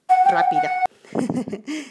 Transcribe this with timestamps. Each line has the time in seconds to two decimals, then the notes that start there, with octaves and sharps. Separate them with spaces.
0.09 F#5
0.25 G5
0.40 F#5
0.55 F#5